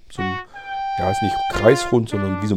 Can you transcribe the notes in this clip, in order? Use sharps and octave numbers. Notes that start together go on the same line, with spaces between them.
F#4
G5
F4
D4